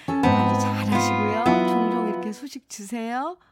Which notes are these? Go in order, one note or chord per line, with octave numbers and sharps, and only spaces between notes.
C#4 A4
G#2 B3 C4 A5
B3 F4
F#3 B3 E4 F4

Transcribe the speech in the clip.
관리 잘 하시고요. 종종 이렇게 소식 주세요.